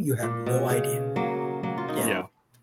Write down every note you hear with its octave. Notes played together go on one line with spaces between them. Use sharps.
A#2
B2
C#3
F#3 A#3
F#3 A#3
F4
D#4
C#4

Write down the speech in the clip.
You have no idea. Yeah. Yeah.